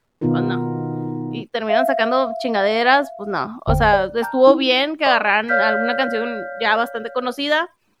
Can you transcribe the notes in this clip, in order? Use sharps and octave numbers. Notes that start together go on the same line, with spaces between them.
B2 D#3 B3 D#4 F4 A#4
E5 F5
G1 E2 D3 C5 G5
D5
G5 A5 A#5 D6 F6 G6
D#4 E4
D5 E5 C6 D6
C#5 D5 F5 F6 G6 B6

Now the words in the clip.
pues no. Y terminan sacando chingaderas, pues no. O sea, estuvo bien que agarraran alguna canción ya bastante conocida,